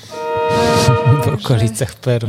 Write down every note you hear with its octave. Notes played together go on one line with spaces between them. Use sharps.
A#4 D#5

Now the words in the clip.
E, W także- okolicach Peru.